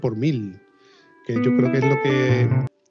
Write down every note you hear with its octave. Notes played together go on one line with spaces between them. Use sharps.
B3
E4
A4
D4
A#2
C3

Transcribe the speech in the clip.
por mil, que yo creo que es lo que,